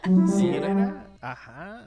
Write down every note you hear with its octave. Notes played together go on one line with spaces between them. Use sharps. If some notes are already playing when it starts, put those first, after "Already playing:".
F#3
E4
G3
F3
G3